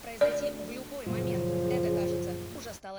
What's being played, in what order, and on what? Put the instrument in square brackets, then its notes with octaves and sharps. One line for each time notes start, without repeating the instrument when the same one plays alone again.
[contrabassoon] D2 [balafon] D5
[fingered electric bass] F#2 A#2 F#3 [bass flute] C#3 [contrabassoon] F3